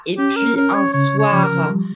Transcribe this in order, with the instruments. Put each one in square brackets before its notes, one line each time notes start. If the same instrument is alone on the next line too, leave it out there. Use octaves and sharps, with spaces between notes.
[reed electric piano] C#4 [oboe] G4
[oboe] A#4
[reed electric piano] C#4 [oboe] A#4
[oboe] C#5
[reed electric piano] C#3 [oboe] C#5
[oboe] C#5
[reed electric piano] F3
[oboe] A#4
[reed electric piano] G3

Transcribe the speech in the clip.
Et puis un soir,